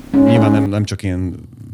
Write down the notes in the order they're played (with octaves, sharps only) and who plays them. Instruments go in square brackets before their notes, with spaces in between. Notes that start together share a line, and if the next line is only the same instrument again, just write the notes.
[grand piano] G#2 [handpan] C#4
[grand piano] G#2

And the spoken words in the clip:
nyilván nem, nem csak én